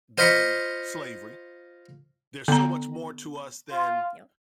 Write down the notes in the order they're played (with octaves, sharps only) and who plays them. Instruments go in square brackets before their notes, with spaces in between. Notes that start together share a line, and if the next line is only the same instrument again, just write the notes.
[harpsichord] F4 C5 D#5 F5 B5 C#6
[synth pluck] D3 [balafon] B3 A#5
[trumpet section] F4